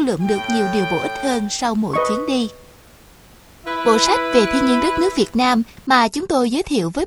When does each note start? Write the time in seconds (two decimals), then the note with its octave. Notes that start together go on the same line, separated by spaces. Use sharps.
0.21 A2 G5
1.93 B4 D#5 C#6
3.65 E4 B4 E5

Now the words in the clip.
lượm được nhiều điều bổ ích hơn sau mỗi chuyến đi. Bộ sách về thiên nhiên đất nước Việt Nam mà chúng tôi giới thiệu với